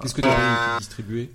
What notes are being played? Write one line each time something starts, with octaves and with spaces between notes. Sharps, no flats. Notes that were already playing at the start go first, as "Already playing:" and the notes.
C3
A#2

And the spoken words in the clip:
Qu'est-ce que tu appelles une équipe distribuée?